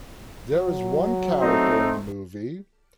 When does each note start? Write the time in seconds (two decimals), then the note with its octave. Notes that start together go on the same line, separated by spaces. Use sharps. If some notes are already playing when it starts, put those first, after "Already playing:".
0.55 F#3
1.41 A3 C4 D#4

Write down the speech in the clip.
There is one character in the movie